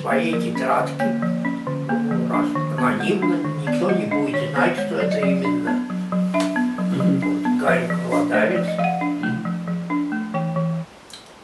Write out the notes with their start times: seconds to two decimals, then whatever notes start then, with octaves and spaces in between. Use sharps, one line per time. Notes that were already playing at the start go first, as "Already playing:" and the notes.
Already playing: D3
0.10 A#3
0.33 F3 A#4
0.55 C#4
0.78 D3
1.00 A#3 C#5
1.22 F3
1.45 C#4
1.67 D3
1.89 A#3
2.11 F3
2.33 D4
2.55 D#3
2.78 B3
3.00 G#3
3.22 D4
3.44 D#3
3.67 B3 D5
3.89 G#3 D#5
4.11 D4 D#5
4.34 D#3 C#5
4.56 B3 C5
4.78 G#3 C#5
5.00 F#3 D5
5.11 D#5
5.23 F#3 D5
5.45 D4
5.67 B3
5.90 F#3
6.12 F#3
6.34 D4 E5
6.56 B3
6.78 F#3
7.00 F#3
7.22 D4
7.45 B3
7.67 F3 B4
7.90 F3
8.12 D4
8.34 A3 C5
8.51 D5
8.56 F3
8.68 D#5
8.79 F3 F5
8.84 F#5
9.01 D4
9.23 A3
9.45 F3
9.68 F3
9.90 D4
10.12 A3
10.34 E3 G5
10.56 E3